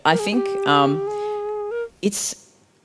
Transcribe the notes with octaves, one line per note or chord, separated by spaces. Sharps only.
A#4
G#4
G#4
G4
G#4
A#4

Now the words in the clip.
I think um, it's